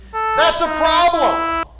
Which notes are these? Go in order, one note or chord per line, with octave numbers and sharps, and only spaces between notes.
A4
D#4
E4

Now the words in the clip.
That's a problem.